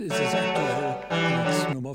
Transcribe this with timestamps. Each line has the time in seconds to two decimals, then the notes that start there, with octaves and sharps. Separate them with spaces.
0.10 F#3 A3
0.33 F#3 A3
0.55 G3 B3
1.10 E3 G3
1.44 D3 F#3